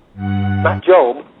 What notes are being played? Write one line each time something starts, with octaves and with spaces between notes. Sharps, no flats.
G2 F#5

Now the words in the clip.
not Job,